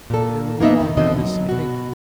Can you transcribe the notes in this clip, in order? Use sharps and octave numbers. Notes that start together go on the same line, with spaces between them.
A#2 A4
A#3 B3 D#4 D#5 E5
F2 D#3
E2 B2 D3 C4 D#5
F#3
B2 F#4